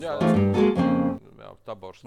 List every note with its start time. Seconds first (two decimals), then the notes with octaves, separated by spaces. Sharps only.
0.20 E3 A3 C4 D#4 F4 G#4
0.34 G2 G3
0.54 G#3 A#3 C#4 F#4 G#4 A4
0.75 F2 C#3 A#3 C4